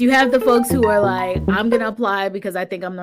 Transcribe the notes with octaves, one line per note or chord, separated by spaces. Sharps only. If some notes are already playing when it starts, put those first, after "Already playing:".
B4
A4
G5
F2
A#5
B2
B5
D#2
G3
C5